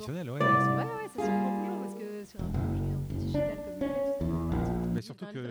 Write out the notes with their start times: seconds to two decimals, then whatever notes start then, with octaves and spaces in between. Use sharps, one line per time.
0.40 C2 D5
1.18 G3 A#3 F4 G#4
2.39 E1
2.54 F#1
3.10 F#1
3.34 D4
3.81 C#4
4.21 E2
4.52 A#1